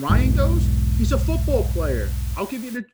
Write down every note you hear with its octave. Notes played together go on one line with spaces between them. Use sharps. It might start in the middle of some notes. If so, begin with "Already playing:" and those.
B1 E2 G#2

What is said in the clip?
Ryan goes, he's a football player. I'll give you the